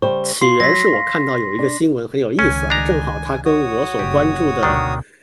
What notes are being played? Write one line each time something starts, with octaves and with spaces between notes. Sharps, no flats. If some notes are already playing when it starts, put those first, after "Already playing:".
C#3 G3 C5 C#6
F4 C6 C7
F#3 A#6 B6
F5
D4
C#2 D#3 C#4 G#5
D4 D#4 A#5
F#4 C#5 D#6
F#1 G4
D2 B2 D#3 D4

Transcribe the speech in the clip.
起源是我看到有一个新闻很有意思啊，正好它跟我所关注的